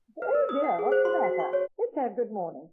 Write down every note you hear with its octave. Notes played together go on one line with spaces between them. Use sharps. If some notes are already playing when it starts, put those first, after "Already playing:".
B4
A#4
D#6
F#5
G#4
C5
C6
F#4
C#6
C#5